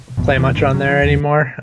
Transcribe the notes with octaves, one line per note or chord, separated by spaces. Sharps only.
A1 F#2 B2
E1 B2 E3
A#1 G#2 D3
C3 F#3
D3 F3
E2 C#3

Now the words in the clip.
play much on there anymore.